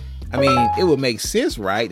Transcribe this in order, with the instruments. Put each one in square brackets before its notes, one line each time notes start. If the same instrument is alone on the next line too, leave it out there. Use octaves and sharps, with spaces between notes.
[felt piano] C#5
E6
G#5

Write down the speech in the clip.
I mean, it would make sense, right?